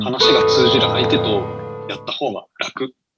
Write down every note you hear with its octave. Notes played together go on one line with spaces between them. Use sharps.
F2 A2 D3 G#3 A4 B4 C#6 D#6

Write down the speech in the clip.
話が通じる相手とやった方が楽、